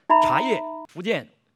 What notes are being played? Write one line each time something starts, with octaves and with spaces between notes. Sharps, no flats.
D#4 E5 A#5 B5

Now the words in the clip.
茶叶，福建